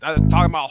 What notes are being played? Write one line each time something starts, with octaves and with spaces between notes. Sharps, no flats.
G#1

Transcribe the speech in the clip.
I'm talking about